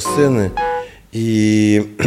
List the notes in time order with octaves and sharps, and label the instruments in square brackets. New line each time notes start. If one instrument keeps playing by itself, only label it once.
[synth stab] G#2 F#3 B3 [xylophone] C6
[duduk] B4 [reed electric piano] G#5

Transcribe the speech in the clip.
сцены. И